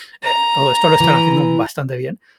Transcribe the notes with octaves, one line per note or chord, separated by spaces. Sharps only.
A#5
E3